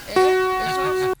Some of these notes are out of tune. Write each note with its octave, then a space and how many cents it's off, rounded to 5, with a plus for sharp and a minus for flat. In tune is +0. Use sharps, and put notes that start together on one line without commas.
F#4 +15